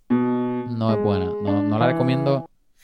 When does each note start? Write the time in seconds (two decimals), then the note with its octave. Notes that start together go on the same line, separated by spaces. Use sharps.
0.10 B2
0.89 G#3
1.47 D4
1.80 E3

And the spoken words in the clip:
no es buena. No, no la recomiendo.